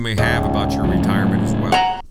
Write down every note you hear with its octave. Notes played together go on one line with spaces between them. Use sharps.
D#1 C#2
D#1 C2 F3
A2 F#3
F#5 A#5